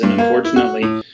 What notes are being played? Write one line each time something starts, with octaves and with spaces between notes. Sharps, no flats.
G2
A#3
E4
F#4
A2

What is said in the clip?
And unfortunately,